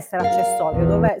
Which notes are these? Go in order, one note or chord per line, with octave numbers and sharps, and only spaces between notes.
A#4 D5 F5
A#1 E2